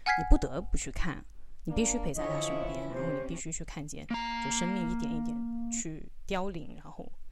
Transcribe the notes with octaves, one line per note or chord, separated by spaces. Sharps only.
F#5 G#5 F6 G#6 B6 C7
A#3 D4
D3 E3 F3 E4 C#5 D#5
C3 C#4 C5
A#3 A#5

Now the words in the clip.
你不得不去看，你必须陪在她身边，然后你必须去看见，就生命一点一点去凋零，然后